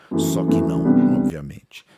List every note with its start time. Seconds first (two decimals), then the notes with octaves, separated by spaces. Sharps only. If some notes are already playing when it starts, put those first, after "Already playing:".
0.11 F#2 E3 A3
0.48 F#2 E3 A3
0.85 C3 G3 B3 D4